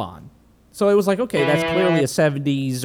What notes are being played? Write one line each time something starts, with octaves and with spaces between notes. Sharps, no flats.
E4 B4